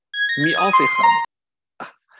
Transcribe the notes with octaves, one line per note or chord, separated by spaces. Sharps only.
G#6
A#6
G#6
D#6
C6
A#5